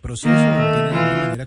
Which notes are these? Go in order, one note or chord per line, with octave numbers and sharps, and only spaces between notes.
D#3 A#3
A3
E3 F4